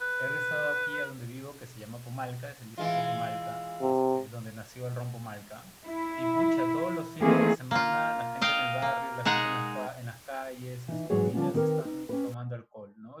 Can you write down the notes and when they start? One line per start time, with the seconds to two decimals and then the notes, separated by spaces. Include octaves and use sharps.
0.01 B4
2.78 E3 G#3 F4
3.82 C3
5.88 E4
7.21 D#3 E3 A3 A#3 C4 G#4
7.71 A#3 F4
8.41 D#5 F5 G5
8.82 A#3
9.25 G#3 D#4 G#4 F#5 A#5
10.88 E3 D#4
11.10 G#2 E3 F#3 F#4 G#4 C#5
11.33 D3 F3 G3 G#3 B3 C#4
11.54 D#3 C4 G4 A#4 B4
11.85 D#4
12.09 C#4 G4 B4